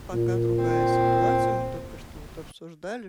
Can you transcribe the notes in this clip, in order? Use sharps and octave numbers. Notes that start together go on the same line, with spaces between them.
A#2
C4